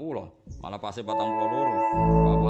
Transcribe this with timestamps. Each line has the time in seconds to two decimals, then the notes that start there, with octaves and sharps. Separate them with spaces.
1.06 E4 C#5 A5
1.95 A1